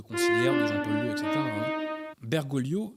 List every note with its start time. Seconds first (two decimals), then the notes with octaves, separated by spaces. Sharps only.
0.13 F4
0.49 D4
0.85 D4
1.21 D#4
1.57 D#4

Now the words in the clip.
conciliaire de Jean-Paul II, etc., hein, Bergoglio